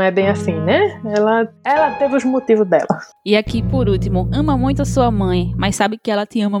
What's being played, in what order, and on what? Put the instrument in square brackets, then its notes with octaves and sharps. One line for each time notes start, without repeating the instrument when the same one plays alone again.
[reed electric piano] G2 E3 [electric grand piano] G#3
[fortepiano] G#5
[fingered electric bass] A#1 F#2